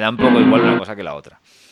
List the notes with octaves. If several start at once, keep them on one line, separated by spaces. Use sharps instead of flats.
G#3 B3 C#4 D#4
F#2 B2 C4 D#4
C3 F#3 B3 F4 A#4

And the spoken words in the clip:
da un poco igual una cosa que la otra.